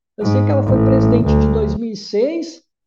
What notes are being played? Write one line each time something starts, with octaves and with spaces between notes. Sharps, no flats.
G#2
A1
D2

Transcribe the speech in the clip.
Eu sei que ela foi presidente de 2006